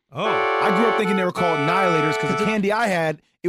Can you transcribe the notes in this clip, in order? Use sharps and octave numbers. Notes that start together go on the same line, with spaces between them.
F4 G4 A4 C#5 D5 F#5
A4 F#5
A4 E5 F#5 D6